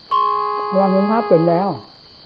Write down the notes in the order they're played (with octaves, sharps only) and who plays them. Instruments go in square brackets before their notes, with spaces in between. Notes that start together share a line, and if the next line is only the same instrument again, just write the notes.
[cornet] G#4 [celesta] C6 C#6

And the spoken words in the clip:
วางยังภาพเป็นแล้ว